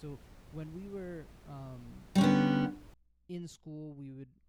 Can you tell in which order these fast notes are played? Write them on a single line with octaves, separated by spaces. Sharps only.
G3 C#4 D3 B3